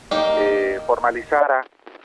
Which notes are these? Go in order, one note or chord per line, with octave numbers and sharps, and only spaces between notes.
A#3 D#4 G4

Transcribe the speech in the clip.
eh, formalizara